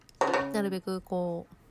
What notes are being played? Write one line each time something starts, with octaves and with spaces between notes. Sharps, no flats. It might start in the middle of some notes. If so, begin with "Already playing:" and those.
C#3
F3
C#3